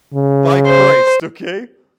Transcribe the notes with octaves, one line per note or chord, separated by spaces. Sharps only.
C#3
C5